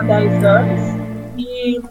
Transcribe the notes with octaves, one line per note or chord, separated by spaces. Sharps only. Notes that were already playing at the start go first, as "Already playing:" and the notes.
Already playing: A#2 F3 A3 D4